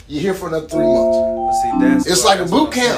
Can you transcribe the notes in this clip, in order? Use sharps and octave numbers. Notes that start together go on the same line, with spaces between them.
A#3 F4 C5 E5
G5
F#3 C4 D4 E4 A5